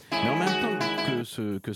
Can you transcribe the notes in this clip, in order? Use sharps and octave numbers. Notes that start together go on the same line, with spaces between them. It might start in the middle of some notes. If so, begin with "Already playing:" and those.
D#3 G#3 C#4 E4 G#4
F#4
E4
E4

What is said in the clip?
Mais en même temps que ce,